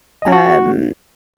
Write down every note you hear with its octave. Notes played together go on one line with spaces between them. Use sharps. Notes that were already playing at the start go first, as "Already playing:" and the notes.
D#5
C#4
F#4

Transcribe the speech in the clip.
um